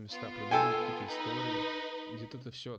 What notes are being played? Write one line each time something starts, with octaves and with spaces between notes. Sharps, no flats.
B3 F4
A4 G5 G#5
D#4 B4